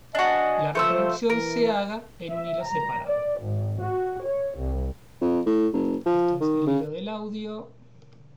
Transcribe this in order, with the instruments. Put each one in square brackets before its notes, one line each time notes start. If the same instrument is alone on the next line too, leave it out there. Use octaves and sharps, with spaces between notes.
[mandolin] D4 F#4 [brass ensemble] D#5 G#5
[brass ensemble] F3 [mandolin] A3 C5 E6
[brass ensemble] E3 [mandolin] A#4
[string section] E5
A#5
D5
G#1
F#4
C#5
C2
[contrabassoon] F2
A2
F#1
F3
D#3
C#3